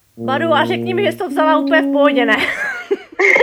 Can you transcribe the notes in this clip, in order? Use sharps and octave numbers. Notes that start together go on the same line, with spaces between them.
A#2
C#4